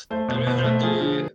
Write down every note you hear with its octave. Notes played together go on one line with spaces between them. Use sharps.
A3 C5
B2
C5
B2
C5
A3
F3 G#4
D3